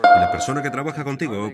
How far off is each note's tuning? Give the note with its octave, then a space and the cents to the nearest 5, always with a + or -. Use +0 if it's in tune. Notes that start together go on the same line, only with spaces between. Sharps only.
F5 +20